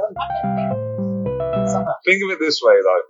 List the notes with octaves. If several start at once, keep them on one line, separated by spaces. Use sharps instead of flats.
C2 F5
G5
C3 G3 F5
E5
A2 C5
G3
C2 B4
E5
B2 G3 E5
F5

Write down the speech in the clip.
Think of it this way though.